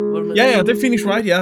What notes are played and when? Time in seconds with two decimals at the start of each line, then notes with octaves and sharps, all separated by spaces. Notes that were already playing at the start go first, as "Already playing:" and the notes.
Already playing: G#3 F4 G#4
1.03 A#3